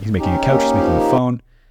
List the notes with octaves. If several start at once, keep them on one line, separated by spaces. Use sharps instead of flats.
C#4 D#4 G4
A#3
F3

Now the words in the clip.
He's making a couch, he's making a phone.